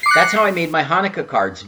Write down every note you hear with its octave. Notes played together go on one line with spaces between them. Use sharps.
D6 F#6 A#6 C7 C#7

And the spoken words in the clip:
That's how I made my Hanukkah cards.